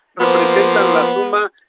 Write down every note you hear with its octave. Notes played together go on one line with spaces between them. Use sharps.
F3 A#3 B3 C5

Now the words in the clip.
representan la suma